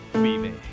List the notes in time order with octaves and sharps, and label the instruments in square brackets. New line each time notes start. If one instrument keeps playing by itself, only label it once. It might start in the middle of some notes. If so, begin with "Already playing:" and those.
[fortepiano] A3